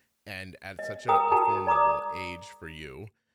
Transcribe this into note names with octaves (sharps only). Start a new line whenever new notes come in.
D#5
G#4 A#4 G5 A#5 D#6
D#4 F#4 G#4 A5 A#5 D#6
D5 A#5 D6 D#6